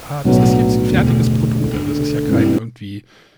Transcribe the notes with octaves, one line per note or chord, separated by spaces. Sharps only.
B1 A2 F#3 B3 D4
E1 D2 D3
D2 D3 A3
G2 E3 G3 C4 E4